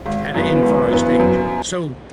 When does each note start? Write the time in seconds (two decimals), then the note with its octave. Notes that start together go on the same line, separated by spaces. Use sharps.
0.06 G#1
0.35 F#2 E3 B3
0.62 G#1
0.91 F#2 E3 B3
1.20 F#2